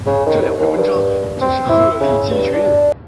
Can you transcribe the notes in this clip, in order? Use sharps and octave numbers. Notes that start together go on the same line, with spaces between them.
C#3
D#3
C2
D#2
G2
C4
E4
C#3
G2
D4